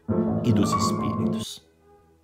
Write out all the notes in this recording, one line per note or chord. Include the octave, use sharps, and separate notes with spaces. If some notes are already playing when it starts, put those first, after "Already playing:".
G#2 F3 A3
A1
G#2 F3 A3
A1 D6
C#6
G#2 F3 A3 C6
A1 C6
G#2 F3 A3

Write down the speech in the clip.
e dos espíritos.